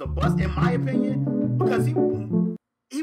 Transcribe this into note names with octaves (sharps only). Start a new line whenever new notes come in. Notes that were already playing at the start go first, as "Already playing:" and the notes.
D2
D3 F3
D2
D3 F3
C#3
G#3 B3 D4
C#3
G#3 B3 D4
B2
A3 D4 F#4
B2
A3 D4 F#4
A2
F3 A3